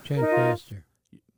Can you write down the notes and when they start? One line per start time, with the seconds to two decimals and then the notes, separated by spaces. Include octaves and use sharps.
0.16 A#4
0.21 D#4
0.26 D#5
0.31 F4